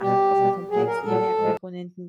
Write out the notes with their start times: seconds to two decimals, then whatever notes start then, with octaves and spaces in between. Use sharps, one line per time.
0.01 B2 G3 G4
0.36 B2 G3
0.70 A#2 F#3 G#4
0.87 A#4
1.04 A#2 F#3 A4
1.38 A2 F3 G#3